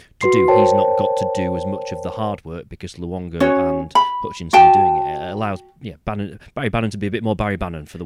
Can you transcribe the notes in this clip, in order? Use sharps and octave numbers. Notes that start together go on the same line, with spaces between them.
F#4 B4 C6 C7
A#4 C5 C#5 G5 A5
C#4 F#4 C#5
B5
F#4 G5 A5